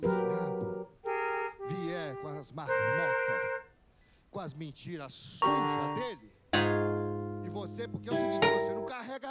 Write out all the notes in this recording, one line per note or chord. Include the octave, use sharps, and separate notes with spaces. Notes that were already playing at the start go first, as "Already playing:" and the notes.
F#3 G4 A#4 B4
G4 G#4 A#4 G5
G4
A#4 C5 A#5 F#6
D3 D4 G4 A#4 A#5 C#6
G#2 F4 G#4 C#5
G3 E4 G#5
A#4